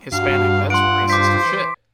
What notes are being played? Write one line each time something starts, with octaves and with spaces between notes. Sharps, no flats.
G2 F#4 F5
F4 F#5 C6 D7
C5 D6 B6
E3